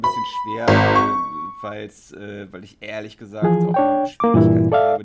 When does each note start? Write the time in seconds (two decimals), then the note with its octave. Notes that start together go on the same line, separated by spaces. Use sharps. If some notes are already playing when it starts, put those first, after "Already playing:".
0.04 B5
0.68 G#1
0.95 C#6
3.42 E3 F3 G#4
3.74 D4 C#5 G5
4.20 A#3 D6
4.34 G2 A#2 E3 E4
4.72 A4 D5 E5 F5